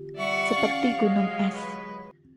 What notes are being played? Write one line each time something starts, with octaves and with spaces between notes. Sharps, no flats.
G3 D5 E5 F#5 C#6
C#4 F5
F#3 G#3
B4